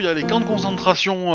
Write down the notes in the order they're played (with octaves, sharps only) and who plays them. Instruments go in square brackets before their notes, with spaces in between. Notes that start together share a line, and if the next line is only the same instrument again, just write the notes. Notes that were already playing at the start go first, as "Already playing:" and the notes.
[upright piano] F3 [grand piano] A#3
[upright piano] C3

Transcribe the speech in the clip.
il y a les camps de concentration